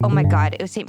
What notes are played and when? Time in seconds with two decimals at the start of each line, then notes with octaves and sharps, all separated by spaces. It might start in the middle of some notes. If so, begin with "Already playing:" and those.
0.01 A#2
0.12 D3
0.24 G2